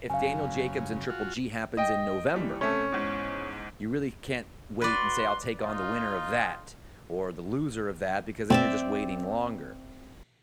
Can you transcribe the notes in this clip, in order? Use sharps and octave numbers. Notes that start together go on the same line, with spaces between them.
F#2 C#3 F5 G#5
F4 F#4
D#5 G5
D#2 E3 G3
C3 A3 C#4 A4
E2 G#2
F#4 B4 D5 C6
D#4 F4
F#2 B2 A3 C4 D5 E5